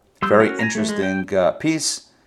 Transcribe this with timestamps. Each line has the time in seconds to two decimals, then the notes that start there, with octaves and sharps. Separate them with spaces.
0.22 G3 C6 D#6 E6 G6
0.40 C#4 F#4 A#4 F#5
0.59 G#5 A#5
0.75 E3 A3
0.89 G#3
1.03 G5